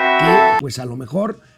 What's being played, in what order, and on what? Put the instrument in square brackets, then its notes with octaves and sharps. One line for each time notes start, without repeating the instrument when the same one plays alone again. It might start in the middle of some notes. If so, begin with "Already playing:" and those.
Already playing: [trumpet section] C4 F#4 B4 E5
[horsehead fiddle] A4